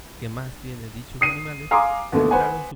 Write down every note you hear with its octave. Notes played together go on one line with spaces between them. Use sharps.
D#6 C7 D#7
F5 G#5 A#5 C6 D6 D#6
D#2 B2 D3 A3
B4 C5 F#5 G#5